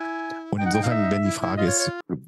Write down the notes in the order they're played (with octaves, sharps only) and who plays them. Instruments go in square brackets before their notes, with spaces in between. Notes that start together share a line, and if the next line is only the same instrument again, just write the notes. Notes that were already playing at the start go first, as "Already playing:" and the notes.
Already playing: [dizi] E4 [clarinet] G#5
[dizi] D#4 [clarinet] G5
[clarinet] F#5
G5
F5
E5
[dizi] E4
E4
[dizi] F4 [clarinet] D#5
[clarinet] C#5
C#5